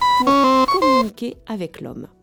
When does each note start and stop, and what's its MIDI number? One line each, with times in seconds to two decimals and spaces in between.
0.01 0.22 83
0.27 0.44 61
0.44 0.64 60
0.68 0.77 85
0.82 1.01 72